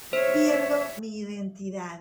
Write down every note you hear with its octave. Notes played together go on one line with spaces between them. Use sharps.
C5 C#5 E5